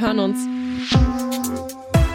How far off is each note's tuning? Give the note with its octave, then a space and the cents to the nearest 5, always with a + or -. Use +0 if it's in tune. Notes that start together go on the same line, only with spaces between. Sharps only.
B3 +35
B3 +5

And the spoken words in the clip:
hören uns.